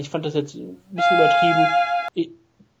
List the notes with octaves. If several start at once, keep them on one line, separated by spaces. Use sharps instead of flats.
F5 G#5